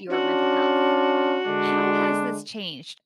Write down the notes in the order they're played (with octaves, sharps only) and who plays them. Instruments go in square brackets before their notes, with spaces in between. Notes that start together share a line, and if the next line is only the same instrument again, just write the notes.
[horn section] C#4 D4 F4 [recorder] F#4
[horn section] D3 G#3 D4